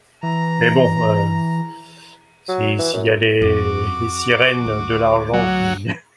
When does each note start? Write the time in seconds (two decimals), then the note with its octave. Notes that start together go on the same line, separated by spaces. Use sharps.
0.23 E3 A#5
2.48 F#3
2.79 E3
2.94 F#2
3.41 F2 F4 F#4 D6
4.66 D2
5.33 F#3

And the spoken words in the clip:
Mais bon, s'il y a les, les, sirènes de l'argent qui,